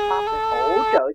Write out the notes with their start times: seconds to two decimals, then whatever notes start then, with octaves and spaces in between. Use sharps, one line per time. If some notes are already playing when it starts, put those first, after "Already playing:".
Already playing: G#4
0.27 A4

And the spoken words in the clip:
pháp để hỗ trợ